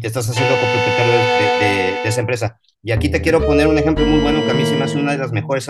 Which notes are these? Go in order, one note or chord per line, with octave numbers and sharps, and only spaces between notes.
B3 A4
E2 G2
D2 A4 D#5
G1 A2 A#3 B5
D#3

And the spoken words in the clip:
te estás haciendo copropietario de, de esa empresa. Y aquí te quiero poner un ejemplo muy bueno que a mí se me hace una de las mejores